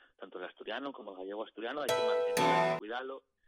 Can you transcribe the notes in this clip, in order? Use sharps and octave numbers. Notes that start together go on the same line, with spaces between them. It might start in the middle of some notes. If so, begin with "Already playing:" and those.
A4 B4 E5 G5
F#2 B2 E3 F4 A5